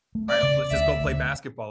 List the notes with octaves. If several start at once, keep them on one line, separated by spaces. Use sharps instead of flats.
A3
D5
C#3
D2 E5
D2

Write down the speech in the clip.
all right, let's just go play basketball.